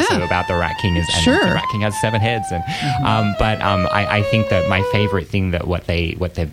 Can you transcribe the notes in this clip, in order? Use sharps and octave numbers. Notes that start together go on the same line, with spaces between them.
A5
A#5
C6
A5
G5
F#5
F5
E5
D#5
C#5
C#5
B4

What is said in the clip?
also about the Rat King, is, and Sure. the Rat King has seven heads, and um, but um, I, I think that my favorite thing that what they what they've